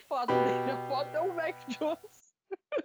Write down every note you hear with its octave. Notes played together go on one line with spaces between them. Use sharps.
B2 B3 G4 B5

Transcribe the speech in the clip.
foto dele. A foto é o Mac Jones